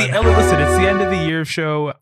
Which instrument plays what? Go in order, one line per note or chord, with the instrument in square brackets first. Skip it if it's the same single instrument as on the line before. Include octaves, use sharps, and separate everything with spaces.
[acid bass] E2 [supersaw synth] F#4 D5